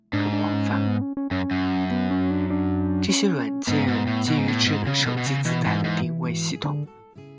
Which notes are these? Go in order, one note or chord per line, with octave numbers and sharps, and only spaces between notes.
G#2 D4
D4
C#4
C#4
B3
C#4
C#4
F#2 C#4
F#2
B3
C#4
D4
D4
C#4
G#2 B3
G#2
A2
B2
G#2
A2
G#2
C#3
B2
B2
C#3
B2 E3
G#2
G#2
D3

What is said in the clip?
更广泛了。这些软件基于智能手机自带的定位系统，